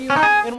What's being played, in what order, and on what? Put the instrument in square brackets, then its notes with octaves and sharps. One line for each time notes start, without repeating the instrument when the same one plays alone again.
[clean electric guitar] C#4
D#4
G#4